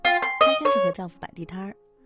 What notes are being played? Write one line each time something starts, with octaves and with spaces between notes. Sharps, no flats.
F4
C6
D#5
C#5